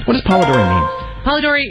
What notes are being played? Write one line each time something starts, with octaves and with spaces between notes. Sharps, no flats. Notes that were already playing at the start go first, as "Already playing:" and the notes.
F5
A#4
C5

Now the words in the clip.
What does Polidori mean? Polidori